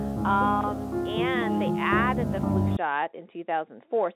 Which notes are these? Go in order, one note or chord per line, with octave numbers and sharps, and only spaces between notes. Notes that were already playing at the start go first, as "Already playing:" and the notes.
Already playing: C#2
G#2
C4
C4
F4
F3
G#3
F3
C#2
G1
G2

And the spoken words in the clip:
um, and mm-hmm. they added the flu shot in 2004.